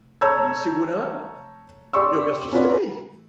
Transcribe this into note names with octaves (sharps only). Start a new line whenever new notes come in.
C#5 A5 A#5 E6 G6 G#6
G4 D5 C6 C#6 E6
C4 C#4 F4 F#4 B4 D5